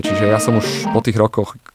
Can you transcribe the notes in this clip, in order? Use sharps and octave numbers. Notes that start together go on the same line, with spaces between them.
A3 A#3 D#4 D#5
C#3 G4
E2 G#3 G5 A#5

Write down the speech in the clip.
Čiže ja som už po tých rokoch